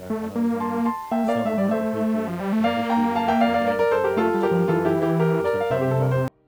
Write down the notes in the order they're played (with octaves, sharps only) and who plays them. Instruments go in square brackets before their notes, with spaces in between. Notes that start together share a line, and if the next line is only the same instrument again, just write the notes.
[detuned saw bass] A3
A#3
[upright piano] A5 C6
A5 C6
[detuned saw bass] A#3 [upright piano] E5 G5
[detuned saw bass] A3
[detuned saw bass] A#3 [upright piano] D5 F5
[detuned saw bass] A3 [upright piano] E5
[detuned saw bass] G3 [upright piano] D5
[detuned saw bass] A3 [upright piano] C5 E5
[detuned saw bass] F3
G3
A3
[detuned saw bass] A#3 [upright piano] D5 F5
[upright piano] G5 A#5
F5 A5
E5 G5
D5 F5
D5 F5
A#4 D5
A#4 D5
A4 C5
G4 A#4
[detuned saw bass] A3 [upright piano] F4 A4
[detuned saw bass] G3
[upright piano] G4 A#4
[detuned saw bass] F3
[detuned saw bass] E3 [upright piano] F4 A4
[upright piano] E4 G4
E4 G4
G4 A#4
A#4 D5
F5
[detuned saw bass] C3 [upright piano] C5 E5
[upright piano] G4
A4
A#4
C5